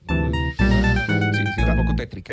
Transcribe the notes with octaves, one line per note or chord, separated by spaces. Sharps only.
D2 C3 E3 A5
A#5
B1 A#2 G3 A5
A#5
A5
G5
G#2 E3 G3 F#5
F#5
G5
G5
A#1 A2 E3 G#5